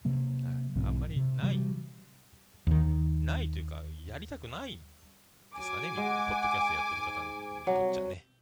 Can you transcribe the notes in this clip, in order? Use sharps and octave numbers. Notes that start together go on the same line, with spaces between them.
C3 F#3 A#3
B1 G#2 E3 C4
C3
C3 E3 F#3 G3
D#2 D#3
F#3 G#5 D6
G#3 F#5
G#2
C3 F#3 G3